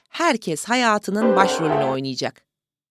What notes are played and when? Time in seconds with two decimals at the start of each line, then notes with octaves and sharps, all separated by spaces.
1.21 C4 D4 G4 B4 C5 D5
1.39 A4 A#4 C5 C#5 F#5 G5
1.69 A3 F4 G#4 E5 G5